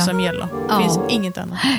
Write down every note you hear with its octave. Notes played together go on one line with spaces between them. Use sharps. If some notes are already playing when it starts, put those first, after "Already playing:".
A#4
B4
C#5
E2 D3 G3 A#3 D5
C#5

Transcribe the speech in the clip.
som gäller. Det ja. finns inget annat.